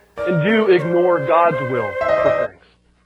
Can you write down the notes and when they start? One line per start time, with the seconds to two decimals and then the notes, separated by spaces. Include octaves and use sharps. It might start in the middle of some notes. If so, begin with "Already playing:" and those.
0.17 A#4 D5
0.47 A#4
0.78 C#5
0.82 C5
2.01 E5
2.08 D#5
2.18 D5
2.26 D#5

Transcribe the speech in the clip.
and do ignore God's will for things.